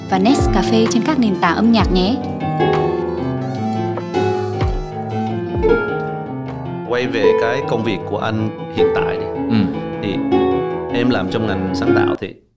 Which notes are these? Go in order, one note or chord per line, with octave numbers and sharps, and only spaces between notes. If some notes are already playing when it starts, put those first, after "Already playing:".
Already playing: F2
C#3
A2 F4 G4
A2
F3
F3
F2
F3
F2
D3
F#2
F#2
D#3
D#3
E2 F#4 G#4
F3
E2
C3
A2
A2
F3
F3
G#2 F#4 G#4
G#2
D#3
D#3
A2
A2
F3
F3
A4
D2 G#4 A#4
D#3
D2
C3
D#2
F3
D#2
C#3
F#2 A4 B4
F#2
D#3
D#3
G2
G2
E3
E3
E2 G4 A4
E3
E2
C#3
D2
E3
D2
C#3
E2 F#4 G#4
E3
E2
C#3
F#2
E3
F#2
C#3
G#2 D#4 F4